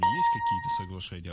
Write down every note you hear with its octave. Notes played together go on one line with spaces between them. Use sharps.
A#5